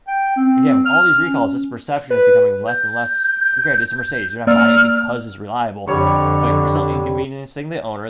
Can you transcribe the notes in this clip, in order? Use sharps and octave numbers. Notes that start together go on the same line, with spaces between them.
G5
C4
F6
C#4
B4
G6
A#3 D5 E6 F6
F2 D3 G3 C#5 C#6